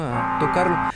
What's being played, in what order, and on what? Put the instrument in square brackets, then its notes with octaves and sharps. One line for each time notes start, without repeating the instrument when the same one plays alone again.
[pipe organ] A#2 F3 G#3 C4 C#5
G4